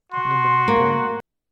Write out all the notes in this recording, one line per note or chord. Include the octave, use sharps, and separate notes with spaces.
F#4 C6
A#3